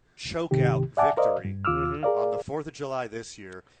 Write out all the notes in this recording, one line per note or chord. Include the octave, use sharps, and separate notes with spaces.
C2 G#2 C3 D#3 G4
D5 E5 F#5 G#5 A5 D6
A#4 C5 D5 D#5 F5
G2
D#2 F4 D6 E6 F6
G#4 A#4 D5 F5